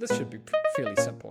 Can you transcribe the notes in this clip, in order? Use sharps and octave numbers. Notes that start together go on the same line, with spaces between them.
A#2 G#3 B3 B4
D#5
D#5
C#5
D#5
A#2 A#3 C#4 C#5